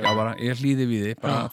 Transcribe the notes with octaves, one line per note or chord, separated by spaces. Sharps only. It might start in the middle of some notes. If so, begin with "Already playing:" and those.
B5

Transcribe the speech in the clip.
já, bara, ég hlýði við því, bara Já.